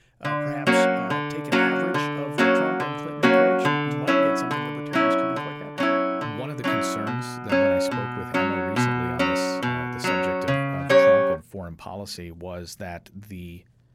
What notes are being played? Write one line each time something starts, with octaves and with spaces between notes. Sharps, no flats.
D3
F#3 A#3 C#4 F#4
D3
F#3 A#3 C#4 F#4
D3
F#3 A#3 C#4 F#4
D3
F#3 A#3 C#4 F#4
D3
F#3 C#4 E4
D3
F#3 C#4 E4
D3
F#3 C#4 E4
D3
F#3 C#4 E4
B2
F#3 C#4
B2
F#3 C#4
B2
F#3 C#4
B2
F#3 C#4
C#3
F#3 C#4 G4 C#5